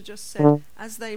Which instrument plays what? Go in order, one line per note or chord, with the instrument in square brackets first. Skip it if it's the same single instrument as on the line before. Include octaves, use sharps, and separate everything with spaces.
[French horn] D3